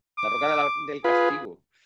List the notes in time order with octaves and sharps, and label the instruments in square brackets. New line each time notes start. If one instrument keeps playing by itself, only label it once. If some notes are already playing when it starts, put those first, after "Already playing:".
[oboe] D6
[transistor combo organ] F4 B4 [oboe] G#4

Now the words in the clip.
La roca del castigo.